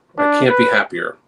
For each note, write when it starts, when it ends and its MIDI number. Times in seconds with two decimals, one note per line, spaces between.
0.18 0.42 62
0.50 0.76 71